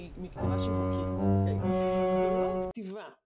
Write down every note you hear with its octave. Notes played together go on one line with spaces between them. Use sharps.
F#2
G2
F#3